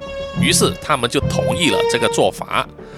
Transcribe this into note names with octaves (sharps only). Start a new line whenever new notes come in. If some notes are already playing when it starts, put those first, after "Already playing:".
Already playing: C#5
F#2 C#3 F3 A#3
F#2 C#3 F3 A#3 C5
A#4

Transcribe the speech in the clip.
于是他们就同意了这个做法。